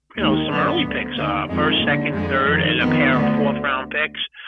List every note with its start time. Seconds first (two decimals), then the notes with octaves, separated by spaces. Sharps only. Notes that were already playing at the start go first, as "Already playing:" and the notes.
0.18 D#2 D#3 G#3
0.50 F#2 D3 B3
0.84 D2 D3
1.16 D#2 D3 A#3
1.48 F2 D#3 G#3
1.81 D#2 D3
2.13 F2 D3 G#3
2.46 F2 D#3
2.78 F2 D#3 B3
3.11 D2 D3 B3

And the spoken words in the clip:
you know some early picks, uh, first, second, third, and a pair of fourth round picks.